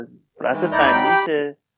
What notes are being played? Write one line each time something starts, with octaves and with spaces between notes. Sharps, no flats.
D#3 E3 G#3
D#2 D#4 E4 D5 A#5 G6
F#3 G#3 D#4 G5 B5
G4 G5 B5